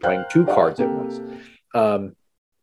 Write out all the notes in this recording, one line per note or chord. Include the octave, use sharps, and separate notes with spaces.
A#4 C5 F5 G5 F6 F#6
G4 D5 D#5 F5 F#5
C3 A#3 G4 A4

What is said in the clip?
playing two cards at once. Um,